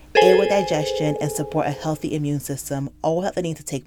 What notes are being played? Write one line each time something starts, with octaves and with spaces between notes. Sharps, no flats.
G#4 A4 B4 C5 G#5